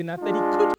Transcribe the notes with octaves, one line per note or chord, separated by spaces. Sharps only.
G#3 D4 F4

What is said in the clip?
enough that he could